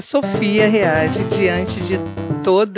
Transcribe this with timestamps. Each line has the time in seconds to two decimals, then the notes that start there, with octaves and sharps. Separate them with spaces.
0.23 G3
0.34 B2 D3 A3
0.58 C3 E3 A3
0.82 C3 E3 B3
0.95 G2 B2
0.99 C4
1.07 G2 B2
1.15 A2 C3 A3
1.32 A2 C3 A3
1.44 G2
1.56 F2
1.68 F2 A2
1.80 G2 F3
1.93 G2 E3
2.05 G2
2.17 G2 E3
2.30 D3